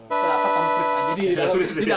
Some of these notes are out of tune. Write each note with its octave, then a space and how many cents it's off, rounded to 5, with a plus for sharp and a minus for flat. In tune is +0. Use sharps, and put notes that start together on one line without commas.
D4 +0 B4 +0 E5 -15